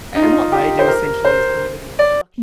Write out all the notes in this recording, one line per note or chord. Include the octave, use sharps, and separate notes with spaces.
D#4
F4
D#4
G4
C5
A#4
C5
D5